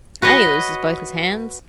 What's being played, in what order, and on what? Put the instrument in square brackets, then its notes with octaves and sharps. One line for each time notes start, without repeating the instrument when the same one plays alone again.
[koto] F#4 B4 C#5 D#5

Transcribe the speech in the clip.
And he loses both his hands.